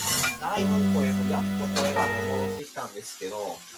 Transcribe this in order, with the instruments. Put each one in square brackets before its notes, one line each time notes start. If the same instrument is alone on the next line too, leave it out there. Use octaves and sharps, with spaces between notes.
[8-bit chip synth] G2 B3 E5 [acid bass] G3
[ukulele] G#4 A#4 A5